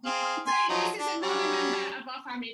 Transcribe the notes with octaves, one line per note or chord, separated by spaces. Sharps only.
C4 G#4 F5
G#5 C6
F3 F#3 D#4
D4
F#3 G3 C#4